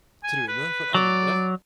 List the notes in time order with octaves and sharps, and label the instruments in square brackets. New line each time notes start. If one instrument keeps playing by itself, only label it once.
[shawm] G#5
B4
[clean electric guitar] F#3 [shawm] D5